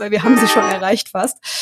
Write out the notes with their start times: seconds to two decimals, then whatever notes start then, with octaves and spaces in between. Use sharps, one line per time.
0.23 D#4 G#4 A#4 D#5
0.36 G4 A4
0.48 G4 A4
0.61 F#4 G#4